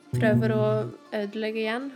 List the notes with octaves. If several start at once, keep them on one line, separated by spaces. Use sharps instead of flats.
B2
A#3
B2